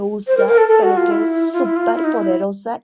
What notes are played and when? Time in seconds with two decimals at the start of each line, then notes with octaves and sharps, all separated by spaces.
0.27 C5
0.37 A#4
0.48 A#4
0.58 A4
0.69 A4
0.83 F#4
0.97 F4
1.11 E4
1.53 F4
1.65 E4
1.76 F4
1.95 E4
2.04 D#4
2.14 E4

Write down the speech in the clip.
usa, pero que es súper poderosa